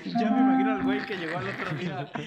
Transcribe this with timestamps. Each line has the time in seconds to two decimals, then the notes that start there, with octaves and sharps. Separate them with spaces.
0.15 A#3
0.22 G#3
0.30 C4